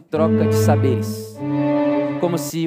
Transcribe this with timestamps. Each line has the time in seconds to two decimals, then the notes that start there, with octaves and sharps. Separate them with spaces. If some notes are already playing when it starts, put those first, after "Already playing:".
0.13 G#2 A3
1.39 C#3 D4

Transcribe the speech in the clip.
troca de saberes. Como se